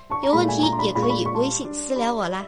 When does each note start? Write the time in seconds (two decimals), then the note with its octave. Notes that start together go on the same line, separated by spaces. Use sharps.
0.11 C#6
0.23 A#5
0.32 A#2 G#3 B5
0.49 G#5
0.59 G#5
0.63 A#5
0.79 B5
0.95 A#2 G#3 B5
1.02 C#6
1.10 B5
1.26 C#6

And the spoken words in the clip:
有问题也可以微信私聊我啦。